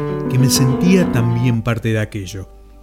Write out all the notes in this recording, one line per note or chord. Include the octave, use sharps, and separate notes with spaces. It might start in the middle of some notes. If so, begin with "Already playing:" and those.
Already playing: D3
F#3
B3
B3
D2
A#3
B3
F#2
F3